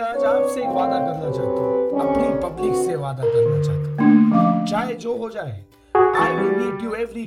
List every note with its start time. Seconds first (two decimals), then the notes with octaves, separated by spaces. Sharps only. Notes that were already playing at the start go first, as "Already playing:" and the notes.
0.14 B3 C4 D4 C#5
0.61 A2 D#3 C4 C#5 F5 G5
1.21 F#3 C4 C#4 G4 A4 B4
1.91 D3 D#3 G3 C4 C#4
2.57 G2 D3 C4 F#4
3.23 A#4
3.46 D3
3.98 A3 A#3 D4
4.32 F3 C#4 F5 D6
5.95 F#4 G#4
6.15 E3 C#6 A6
6.38 G3